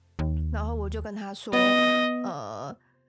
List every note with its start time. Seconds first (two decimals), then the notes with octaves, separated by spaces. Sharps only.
0.19 D#2
1.53 B3 D#5